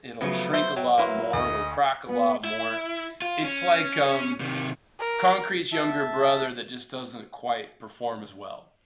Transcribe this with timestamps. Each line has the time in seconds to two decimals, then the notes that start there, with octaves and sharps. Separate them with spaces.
0.21 C#3 F3 F#3 A3 B3
0.53 C5 E5
0.77 F#3 G5
0.98 F#3 A#3 E4 B4 C6
1.33 D2 D#5
2.08 B3
2.44 E4
3.22 F4
3.44 C#4
4.40 C3 D#3
4.99 A#4
5.72 E5 A5